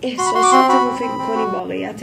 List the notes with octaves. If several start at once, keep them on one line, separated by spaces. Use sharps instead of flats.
F#4 C6
B5
F#4 C6
D6
C4 C6
F#4 B5
C4
C4
C4
F#4